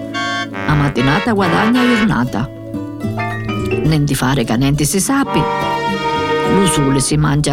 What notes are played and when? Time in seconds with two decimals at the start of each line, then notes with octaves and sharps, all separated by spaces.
0.14 F5 C#6 G6 A6
0.52 G2
0.98 A#4 C#5 E5
1.41 D3 F#3 A3 G4
1.74 A3 C4 F#4 A4 C#5 F#5
3.17 F5 A5 D6 A6 C7 D#7
3.31 A#6
3.48 G#2 G3 D#6 D7 F#7
3.71 A#2 A3 F#4 G4 E7
5.27 G3 A#4
5.95 D#4